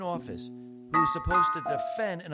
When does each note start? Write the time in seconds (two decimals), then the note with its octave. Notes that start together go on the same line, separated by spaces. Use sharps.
0.13 B2
0.94 A5 C#6 D#6 A#6 B6
1.31 A5 C6 D#6 F#6 D#7
1.66 E5 F5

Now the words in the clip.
office, who's supposed to defend and